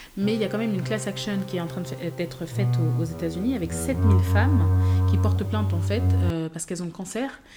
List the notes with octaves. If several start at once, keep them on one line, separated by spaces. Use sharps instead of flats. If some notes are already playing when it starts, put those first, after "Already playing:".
C3
C3
B2
E2
E2
F#2
F#2
G2
F#2